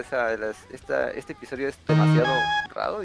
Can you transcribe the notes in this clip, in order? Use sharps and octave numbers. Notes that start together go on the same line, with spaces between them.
D#3
G#5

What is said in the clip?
O sea, las- esta, este episodio es demasiado raro.